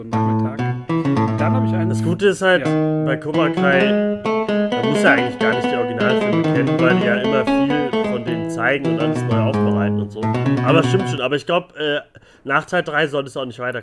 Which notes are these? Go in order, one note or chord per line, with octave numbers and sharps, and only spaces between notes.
A2
B2
E3
C#3
A2
A2
A2
D#3
E3
F#3
F#3
G#3
A3
G#3
B3
A3
G#3
C#4
B3
A3
B3
B3
G#3
A3
G#3
E3
D#3
C#3
D#3
E3
F#3
G#3
A3
C#4
B3
A3
G#3
E3
E3
D#3
B2
A2
G#2
A2
B2
C#3
B2
C#3
B2
B2